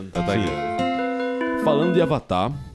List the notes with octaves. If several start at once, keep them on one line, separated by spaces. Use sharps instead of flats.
F3 F5
F4
A3
F5
C4 F5
B4
B4
E4
A3
B4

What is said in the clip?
Tatagai. Falando de Avatar,